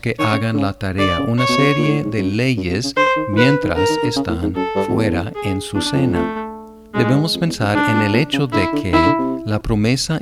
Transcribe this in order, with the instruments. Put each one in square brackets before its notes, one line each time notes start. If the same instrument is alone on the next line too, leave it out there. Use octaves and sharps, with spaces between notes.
[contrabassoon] D#3 [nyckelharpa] C#5
[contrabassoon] C#3
D3
C#3
[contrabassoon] D3 [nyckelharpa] D5
[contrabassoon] C#3
[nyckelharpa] C#5
[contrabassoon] B2
C3
A#2
G#2
A2
G#2
F#2
F#2
C3
C#3
[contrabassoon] D3 [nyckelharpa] C5
[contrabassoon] D#3
E3
[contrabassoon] D#3 [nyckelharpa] B4
[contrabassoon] D#3
[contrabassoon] D3 [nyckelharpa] A#4
[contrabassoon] D#3
D3
C#3
A2
G#2
[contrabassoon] F#2 [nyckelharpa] A4
[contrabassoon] G2
F2
E2
[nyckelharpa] G#4
[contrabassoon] E2 [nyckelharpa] D4
[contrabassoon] F2
[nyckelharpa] A3
[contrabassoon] F#2 [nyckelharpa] G#3
[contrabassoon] G#2
G2
F2
E2
F#2
[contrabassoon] G#2 [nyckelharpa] D4
[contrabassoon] A#2
A#2
C#3
[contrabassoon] D3 [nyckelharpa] E4
[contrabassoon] D3
[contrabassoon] D#3 [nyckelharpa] E4
[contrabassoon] D3
C3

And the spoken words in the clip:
que hagan la tarea, una serie de leyes mientras están fuera en su cena. Debemos pensar en el hecho de que la promesa